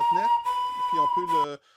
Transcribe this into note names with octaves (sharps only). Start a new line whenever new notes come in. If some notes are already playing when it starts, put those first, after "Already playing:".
Already playing: A#5
B5
B5